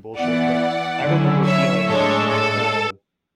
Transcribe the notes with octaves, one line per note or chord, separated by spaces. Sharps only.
E3 B3 E4 D5 F#5
D3 F#3 C#4 E4
C#5 E5
A2 G#3 D4 A4 C#5
A4